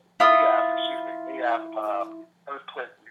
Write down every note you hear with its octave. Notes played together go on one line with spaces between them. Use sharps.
E4 F4 D#6